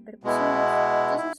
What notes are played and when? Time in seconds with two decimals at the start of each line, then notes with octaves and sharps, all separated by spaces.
0.24 B2 G#3 B3 E4
1.18 E4